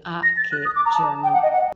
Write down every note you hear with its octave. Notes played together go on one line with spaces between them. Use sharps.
A#6
A6
F#6
D#6
D6
A#5
A5
G5
F#5
D#5
F#5